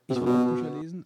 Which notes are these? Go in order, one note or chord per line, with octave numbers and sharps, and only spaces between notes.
C3
B2
F#2
B2